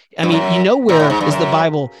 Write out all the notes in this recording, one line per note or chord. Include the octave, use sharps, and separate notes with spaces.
G2
F#2
A#2
A2
G#2
G2
F#2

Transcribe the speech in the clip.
I mean, you know where is the Bible?